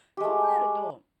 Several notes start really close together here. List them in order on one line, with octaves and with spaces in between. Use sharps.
G4 G#3 A3